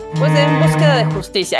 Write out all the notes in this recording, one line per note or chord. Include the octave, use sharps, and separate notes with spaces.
D#3